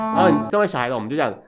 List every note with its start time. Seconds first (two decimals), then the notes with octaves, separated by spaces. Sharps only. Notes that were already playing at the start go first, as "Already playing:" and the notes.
Already playing: A3
0.14 A2 C#4